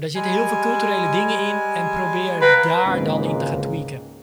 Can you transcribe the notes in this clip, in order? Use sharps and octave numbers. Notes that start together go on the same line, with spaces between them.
G3 G#3 G#5
B4 F5 G5 A#5
G#1 C#2 G#2 C#3 A#3 C4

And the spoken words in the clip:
Daar zitten heel veel culturele dingen in. En probeer daar dan in te gaan tweaken.